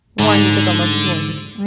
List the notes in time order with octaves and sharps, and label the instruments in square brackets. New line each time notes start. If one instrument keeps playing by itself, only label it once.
[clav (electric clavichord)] G#2 [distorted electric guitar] D3